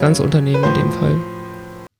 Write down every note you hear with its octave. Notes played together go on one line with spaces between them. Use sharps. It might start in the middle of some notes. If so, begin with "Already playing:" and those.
Already playing: F#2 C#3 F#3 C#5
B4
A2 F3 C5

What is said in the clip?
ganze Unternehmen in dem Fall.